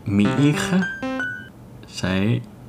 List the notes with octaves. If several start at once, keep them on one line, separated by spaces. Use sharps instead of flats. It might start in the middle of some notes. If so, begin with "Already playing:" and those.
C3
D3
G3
G6
C4
F#6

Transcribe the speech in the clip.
mi hija ใช้